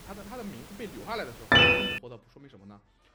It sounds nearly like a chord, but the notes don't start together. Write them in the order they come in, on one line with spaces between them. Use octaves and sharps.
A6 F#7 E7 D#7